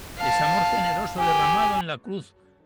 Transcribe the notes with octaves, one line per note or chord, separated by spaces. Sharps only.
F5 A5
G4 G#5